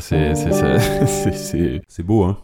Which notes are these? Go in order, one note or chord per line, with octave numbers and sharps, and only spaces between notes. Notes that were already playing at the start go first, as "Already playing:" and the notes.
D3 A#3
G3 F#4 G4 D5